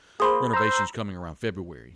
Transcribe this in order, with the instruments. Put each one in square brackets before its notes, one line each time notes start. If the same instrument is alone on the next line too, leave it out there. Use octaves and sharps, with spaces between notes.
[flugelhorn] A#3 [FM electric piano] G#4 C5 [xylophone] B5 C6 D#6
[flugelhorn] C5 [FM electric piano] A#5 E6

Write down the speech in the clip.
renovations coming around February.